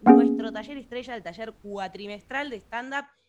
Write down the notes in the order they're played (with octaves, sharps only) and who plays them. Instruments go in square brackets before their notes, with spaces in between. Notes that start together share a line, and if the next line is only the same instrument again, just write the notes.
[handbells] A#3 B3 C#4 G#4